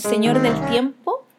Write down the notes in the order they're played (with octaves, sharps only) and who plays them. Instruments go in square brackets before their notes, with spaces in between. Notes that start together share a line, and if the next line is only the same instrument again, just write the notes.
[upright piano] G#3
D#3
[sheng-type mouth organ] C4
[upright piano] C2
[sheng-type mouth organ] C#4